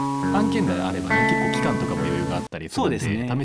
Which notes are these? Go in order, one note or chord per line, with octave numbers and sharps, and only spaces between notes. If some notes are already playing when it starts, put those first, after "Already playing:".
Already playing: C#3
F#2
F#2
C#2 A3
B2
C#2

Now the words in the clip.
案件であればね結構期間とかも余裕があったりするのでそうですね。